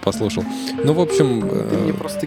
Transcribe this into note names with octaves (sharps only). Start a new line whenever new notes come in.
A3
C4
A#4
G4
G3
G3
D5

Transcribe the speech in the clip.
послушал. Ну, в общем... Ты э, мне просто